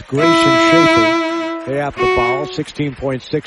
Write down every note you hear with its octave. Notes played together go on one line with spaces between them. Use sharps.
E4
F#4